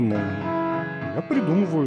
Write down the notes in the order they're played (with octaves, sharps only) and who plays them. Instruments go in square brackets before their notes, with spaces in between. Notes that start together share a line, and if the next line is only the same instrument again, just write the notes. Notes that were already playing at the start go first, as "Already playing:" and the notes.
Already playing: [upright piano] F#2
C#3 E3
[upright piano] F#2 [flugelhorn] E4
[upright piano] C#3 E3
A2
F#3 B3 D4
A2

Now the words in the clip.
молнии. Я придумываю,